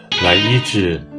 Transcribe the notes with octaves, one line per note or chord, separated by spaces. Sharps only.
G#4
B4
D#4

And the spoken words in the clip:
来医治，